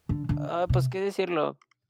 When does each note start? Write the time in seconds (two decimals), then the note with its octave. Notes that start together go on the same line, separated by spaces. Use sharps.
0.09 D3
0.29 D3
0.69 C3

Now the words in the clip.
ah, pues qué decirlo.